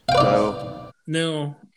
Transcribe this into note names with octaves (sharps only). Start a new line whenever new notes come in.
D#4 B4 D5 F5 G5